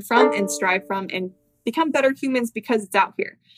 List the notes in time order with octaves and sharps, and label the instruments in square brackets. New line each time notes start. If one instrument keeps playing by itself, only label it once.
[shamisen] D4 A4 A#4